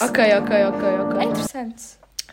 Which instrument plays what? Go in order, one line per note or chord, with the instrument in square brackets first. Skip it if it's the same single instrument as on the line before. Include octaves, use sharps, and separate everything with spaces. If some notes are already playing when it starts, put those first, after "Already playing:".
[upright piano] G#2 F3 A#3 D4
G#2 F3 A#3 D4
G#2 F3 A#3 D4
G#2 F3 A#3 D4
A2 E3 G#3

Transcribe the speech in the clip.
Ok, ok, ok, ok. É interessante.